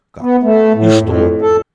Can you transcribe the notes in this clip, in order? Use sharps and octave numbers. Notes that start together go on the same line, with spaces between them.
B3
A3
A2
F2
A4